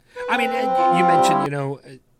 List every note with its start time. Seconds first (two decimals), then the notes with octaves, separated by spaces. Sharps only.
0.16 B4
0.31 C4
0.47 C4
0.62 C4
0.78 F4
0.93 C4
1.09 G3
1.23 E4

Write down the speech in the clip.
I mean, you mentioned you know